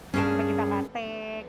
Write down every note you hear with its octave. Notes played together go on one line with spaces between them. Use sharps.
G2 C#3 C#4 G#4 A#4 C#5 A5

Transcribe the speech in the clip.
Sampai kita nggak take.